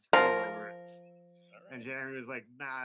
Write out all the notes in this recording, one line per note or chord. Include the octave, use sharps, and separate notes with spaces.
F3 A#4